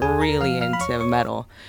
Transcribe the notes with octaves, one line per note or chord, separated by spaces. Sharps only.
D#2 G#4 G#5
A#4 A#5
F3 F5 F6
F5 F6
B5
D#2 C#5 C#6
C#5 C#6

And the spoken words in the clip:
really into metal